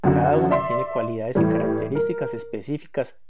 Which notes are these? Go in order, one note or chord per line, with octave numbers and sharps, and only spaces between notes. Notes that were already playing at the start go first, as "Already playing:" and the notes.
F#2 D3 F#4
D5 E5 C6
A2 E3 G3
A#4